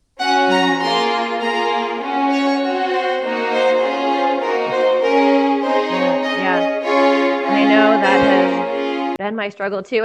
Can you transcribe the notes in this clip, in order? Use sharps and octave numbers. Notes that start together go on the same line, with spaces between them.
C#4 F#4 F#5
A#5
A#3 F4 G#4 C6
A#3 F4 G#4 A#5
C#4 F#4
C#5
C4 F#4
C5
A#3 D#4 F#4
C5
C#4 F4 G#4
C5
A#3 D#4 F#4 A#4
C5
C#4 G#4 A#4
C4 D#4 G#4 C5
C#5
C#4 G#4 D#5
D#5
C#4 F4 G#4 C#5
C#4 F4 G#4
A#3 C#4 F4 G#4 C5
A#4
C#4 F4 G#4